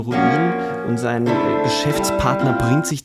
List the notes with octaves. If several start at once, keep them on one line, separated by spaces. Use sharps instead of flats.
F3 A#3 C#4 F#4
A3 D4 E4 A4 C5
G3 E4
C4 F4